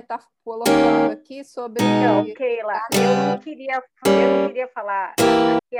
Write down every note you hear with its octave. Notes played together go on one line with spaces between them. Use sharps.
D#3 A#3 C#4 G4
B2 G#3 D#4
C#3 G3 B3
G3 A#3 C#4
E3 A#3 E4 G4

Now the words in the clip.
está colocando aqui sobre. Então, Keila, eu não queria, eu não queria falar aqui,